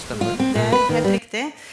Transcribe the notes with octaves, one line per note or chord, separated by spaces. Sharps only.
F4
C4
A#2
B4
D#3
G3